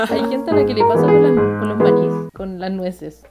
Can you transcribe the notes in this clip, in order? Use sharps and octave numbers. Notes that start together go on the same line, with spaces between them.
A#3 C#4
G#2 G#4
A#4
E3 G#3 B3
G#4
G#2
E3 G#3 B3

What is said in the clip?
Hay gente a la que le pasa con, las, con los manís, con las nueces.